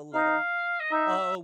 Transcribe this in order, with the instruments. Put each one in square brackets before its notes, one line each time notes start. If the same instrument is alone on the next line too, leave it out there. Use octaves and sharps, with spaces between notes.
[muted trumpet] D#4 [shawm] F5
[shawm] D#5
[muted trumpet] D#4 [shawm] E5